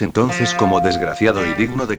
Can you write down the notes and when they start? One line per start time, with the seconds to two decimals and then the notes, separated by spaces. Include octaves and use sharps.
0.29 F3
1.36 G3